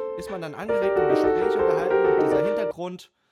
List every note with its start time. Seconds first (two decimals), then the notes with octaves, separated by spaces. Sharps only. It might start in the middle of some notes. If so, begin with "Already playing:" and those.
Already playing: A4 C5
0.69 A#4 D5
0.82 G4 A#4
0.96 F#4 A4
1.09 D#4 G4
1.24 F#4 A4
1.41 G4 A#4
1.59 A4 C5
1.77 A4 C5
1.90 G4 A#4
2.04 F#4 A4
2.18 D#4 G4
2.32 A#4 D5